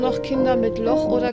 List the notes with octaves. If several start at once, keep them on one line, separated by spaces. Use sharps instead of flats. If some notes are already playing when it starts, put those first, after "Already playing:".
Already playing: C3 D#3 G#3 D4 A#4 C5
G#2 F3 G#3 C5
D#4 D#5
G#2 G3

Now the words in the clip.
noch Kinder mit Loch oder